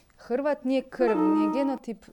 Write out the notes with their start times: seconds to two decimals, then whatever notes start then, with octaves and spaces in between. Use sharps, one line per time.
1.00 F4
1.07 A4
1.15 D#4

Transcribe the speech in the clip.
Hrvat nije krv, nije genotip.